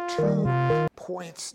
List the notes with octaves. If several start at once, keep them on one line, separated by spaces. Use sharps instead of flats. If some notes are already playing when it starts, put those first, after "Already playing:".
Already playing: F4
D#3 G3
C3 F4
D#3